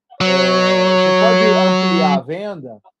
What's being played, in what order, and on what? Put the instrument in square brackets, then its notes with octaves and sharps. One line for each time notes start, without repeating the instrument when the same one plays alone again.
[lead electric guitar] F#3 [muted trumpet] C#5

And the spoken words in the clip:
É, você pode ampliar a venda